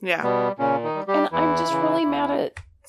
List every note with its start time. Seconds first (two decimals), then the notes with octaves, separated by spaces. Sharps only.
0.23 B2 G3 B3
0.59 A#2 C#3 C#4
0.83 D#3 D#4
0.95 G3
1.07 G3 G4
1.32 E2 E3 E4
1.69 C#3 E3
2.05 E2